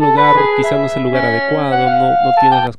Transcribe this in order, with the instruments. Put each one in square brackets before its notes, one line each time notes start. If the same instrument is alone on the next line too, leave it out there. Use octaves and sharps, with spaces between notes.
[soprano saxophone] A4
B4
G#4
E5
C#4
F#5
F5
A5
G5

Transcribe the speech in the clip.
lugar, quizá no es el lugar adecuado, no, no tienes las